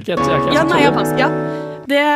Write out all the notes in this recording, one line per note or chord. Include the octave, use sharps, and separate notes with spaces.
D2 C#3 B3 C#4 D4 E4 C#5
D#3 A3 B3 D#4 F#4 A4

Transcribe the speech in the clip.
Jeg, jeg, jeg, jeg, Ja, nei, japansk. Ja. Det,